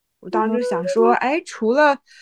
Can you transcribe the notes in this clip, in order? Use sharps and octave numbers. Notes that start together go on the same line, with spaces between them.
F4
A3
B4
C#5
F#4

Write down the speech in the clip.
我当时就想说，哎，除了，